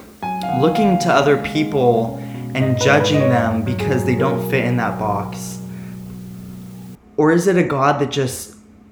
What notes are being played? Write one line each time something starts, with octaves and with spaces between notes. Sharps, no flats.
F#3 G#5
F5
D#3 F#5
A#3 F5
C#3
G#3
G#3
B2
C#4
B2
G#2 D#5
B4
G#2
B4
G#2 D#5
C#5
F2
F#3
G#4
F#3
B2 A#4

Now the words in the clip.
looking to other people and judging them because they don't fit in that box or is it a god that just